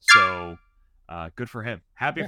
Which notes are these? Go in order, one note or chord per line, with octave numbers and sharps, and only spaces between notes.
D6 F6 G#6 A6 C7